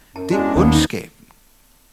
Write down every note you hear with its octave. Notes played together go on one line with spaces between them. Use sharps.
F#2 A5
E2 G#3 C#4 D4 F#4
D#2 A#3 B3 C5 G5 A5
D#4